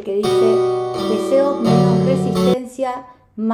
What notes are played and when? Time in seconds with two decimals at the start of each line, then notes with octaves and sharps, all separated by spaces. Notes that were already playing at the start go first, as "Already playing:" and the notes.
0.23 B2 G3 F#4
0.94 A2 G3
1.65 F#2 D3 G3
2.35 F#3 A3 A4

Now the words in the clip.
que dice deseos menos resistencia